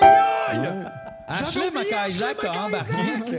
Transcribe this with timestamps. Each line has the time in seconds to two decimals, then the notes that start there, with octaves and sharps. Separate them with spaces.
0.01 E5 G5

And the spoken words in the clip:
Aïe aïe! Ashley oublié McIsaac Ashley a embarqué.